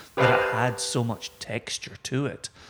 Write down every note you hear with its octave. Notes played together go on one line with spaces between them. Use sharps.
G4 B4 C5 D#5 F5 A5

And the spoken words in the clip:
that it had so much texture to it.